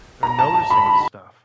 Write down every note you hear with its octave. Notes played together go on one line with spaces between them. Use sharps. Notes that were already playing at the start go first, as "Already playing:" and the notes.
A#5
A5
A5
B5
B5